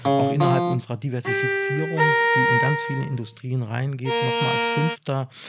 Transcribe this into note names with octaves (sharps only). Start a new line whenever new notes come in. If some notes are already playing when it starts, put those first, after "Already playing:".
C#3
F3
G4
A#4
A#3 A#4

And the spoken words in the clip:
auch innerhalb unserer Diversifizierung, die in ganz viele Industrien reingeht, nochmal als fünfter